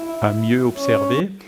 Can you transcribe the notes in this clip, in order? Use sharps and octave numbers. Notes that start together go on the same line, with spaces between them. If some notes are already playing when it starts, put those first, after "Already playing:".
Already playing: E4
C#4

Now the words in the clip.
à mieux observer